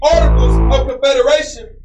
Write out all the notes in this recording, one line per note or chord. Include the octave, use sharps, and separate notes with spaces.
A1